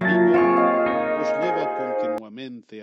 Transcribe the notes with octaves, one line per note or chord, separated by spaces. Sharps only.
A#2 F#3 E5 A5
C4 F4 G#4 C#5
D#5 F5
D#4 A#4 C#5
G#4 C5